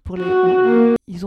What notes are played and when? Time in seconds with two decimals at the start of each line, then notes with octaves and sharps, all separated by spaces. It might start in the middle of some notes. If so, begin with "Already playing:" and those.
0.18 F#4
0.64 A#3